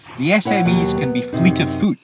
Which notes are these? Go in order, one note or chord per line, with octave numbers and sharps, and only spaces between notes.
E4 C#5 F#5
D#2 B2 F#3
B3
F#2 C3 D#4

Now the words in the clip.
the SMEs can be fleet of foot.